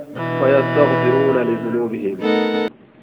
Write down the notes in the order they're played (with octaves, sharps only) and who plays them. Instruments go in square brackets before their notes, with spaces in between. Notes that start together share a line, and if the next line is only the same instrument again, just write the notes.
[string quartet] B2 E3
A3 B3 D#4 A4 A#4 F#5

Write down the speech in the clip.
فيستغفرون لذنوبهم.